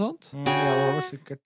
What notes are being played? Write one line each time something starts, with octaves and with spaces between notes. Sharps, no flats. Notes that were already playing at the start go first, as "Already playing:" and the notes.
C#3 F#4 G#4 G5